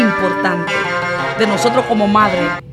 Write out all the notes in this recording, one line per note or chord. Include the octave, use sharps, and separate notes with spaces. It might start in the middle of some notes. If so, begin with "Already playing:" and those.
Already playing: G3 D4 D5
D5
G3 C5
F3
F3
C3 A#4
A#4
C3
A#2 F4
C3
F3 D4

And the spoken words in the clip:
importante de nosotros como madre